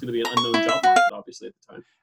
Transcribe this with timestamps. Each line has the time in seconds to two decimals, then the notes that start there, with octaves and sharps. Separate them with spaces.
0.25 A#5
0.37 C#6
0.54 E4
0.69 E5
0.83 F#4
0.96 F5